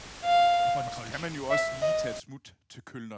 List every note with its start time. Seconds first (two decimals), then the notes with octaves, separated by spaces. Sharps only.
0.25 F5
1.50 E5
1.81 D#5